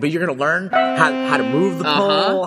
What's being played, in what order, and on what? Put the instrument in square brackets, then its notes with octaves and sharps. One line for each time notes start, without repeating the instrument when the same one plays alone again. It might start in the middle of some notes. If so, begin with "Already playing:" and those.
[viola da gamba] C4 [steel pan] E5 F#5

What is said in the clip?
But you're going to learn how, how to move the pole, Uh-huh.